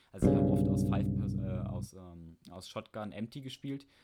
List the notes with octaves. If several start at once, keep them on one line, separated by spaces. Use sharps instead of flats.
B1 G2 C#3